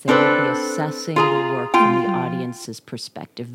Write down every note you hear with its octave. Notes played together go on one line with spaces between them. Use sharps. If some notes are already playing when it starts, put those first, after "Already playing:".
C4 D4 A4 B4 C5
F4 G#4 A#5
F4 G5